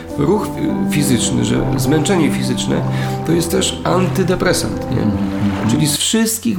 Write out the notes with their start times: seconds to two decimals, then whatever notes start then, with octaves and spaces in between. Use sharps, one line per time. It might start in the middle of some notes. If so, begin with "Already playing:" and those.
Already playing: E2
0.10 D4
0.39 D3
0.68 G3
0.97 E2
1.26 D4
1.56 C3
1.84 G4
2.14 G3
2.43 D4
2.72 C3
3.00 G4
3.29 E2
3.58 C4
3.86 C3
4.16 F3
4.45 E2
4.74 C4
5.03 G2
5.32 D4
5.60 D3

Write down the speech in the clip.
ruch y, fizyczny, że zmęczenie fizyczne to jest też antydepresant. Nie? Czyli z wszystkich